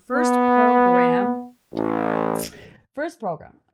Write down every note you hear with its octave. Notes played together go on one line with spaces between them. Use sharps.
B3
A1